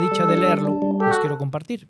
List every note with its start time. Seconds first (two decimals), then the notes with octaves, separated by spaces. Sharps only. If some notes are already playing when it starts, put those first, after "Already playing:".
Already playing: A4
0.12 G3
0.29 D4
0.47 G3
0.65 D4
0.82 G3
1.00 G4 A4
1.11 F#4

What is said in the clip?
dicha de leerlo, les quiero compartir.